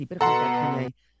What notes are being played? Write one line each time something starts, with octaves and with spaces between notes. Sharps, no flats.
B2 B3 A4 F#5 A#5 C6